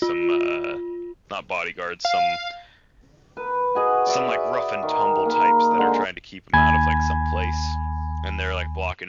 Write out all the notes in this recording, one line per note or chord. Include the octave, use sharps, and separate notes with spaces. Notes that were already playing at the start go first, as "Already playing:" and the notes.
F4
F5
B4
F#4 G#4 D#5
D5 E5
D#3
A#3 B5
D3 G#3 C5
D#2 G#5 B5 G#6